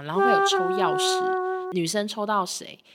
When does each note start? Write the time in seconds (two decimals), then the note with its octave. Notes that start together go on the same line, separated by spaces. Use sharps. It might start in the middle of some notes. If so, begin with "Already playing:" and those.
0.15 G4
0.51 G4
0.57 F#4